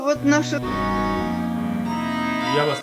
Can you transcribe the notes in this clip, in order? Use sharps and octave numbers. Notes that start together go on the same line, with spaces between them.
B2
E1 G2 B3 C#4 D#4 F#4
F2 A#3
G2 C#3
C3 D#4 E4 A#5
F5 B5